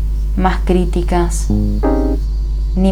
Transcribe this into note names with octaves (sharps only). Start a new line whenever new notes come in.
G#2
C4 C#4 D#4 G4 G#4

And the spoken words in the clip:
más críticas ni